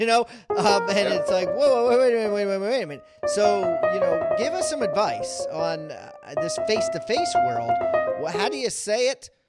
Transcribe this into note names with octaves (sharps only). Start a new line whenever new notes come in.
G#4
A#4
D5
D#5
D5
C#5
C#5
D5
D5
D5
D#5
D5
F5
E5
D#5
C#5
D#5
E5
D#5
E5
D#5
D5
D#5
F5
C5
C#5
D5
D#5
E5
E5
F5
F5
F5
F5
E5
D#5
C5
G#4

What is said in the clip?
you know, um, and yep. it's like, whoa, whoa, wait, wait, wait, wait, wait a minute. So, you know, give us some advice on uh, this face to face world well, how do you say it?